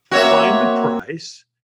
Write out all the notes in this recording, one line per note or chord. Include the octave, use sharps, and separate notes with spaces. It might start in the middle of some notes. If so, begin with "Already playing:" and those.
A#3 C4 F#4 C#5 E5